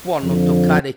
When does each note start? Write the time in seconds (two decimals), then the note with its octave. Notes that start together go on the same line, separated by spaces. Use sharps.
0.24 F2 D3 F3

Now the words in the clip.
può non toccare